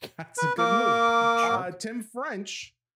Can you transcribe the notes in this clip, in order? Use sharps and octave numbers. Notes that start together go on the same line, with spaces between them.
B4
A#3 A#4 D6